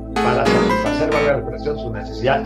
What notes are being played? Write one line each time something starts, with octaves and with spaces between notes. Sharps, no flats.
A3 G#4 F#5
F#3 G#3 A#3 B3 D4 G#4
C5 B5
D4
A1 C#7